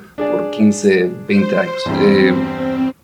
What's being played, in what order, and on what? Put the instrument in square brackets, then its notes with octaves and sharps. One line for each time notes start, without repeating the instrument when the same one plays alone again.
[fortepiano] D4 G#4 D5
[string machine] C5
[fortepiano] E2 G2 [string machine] C4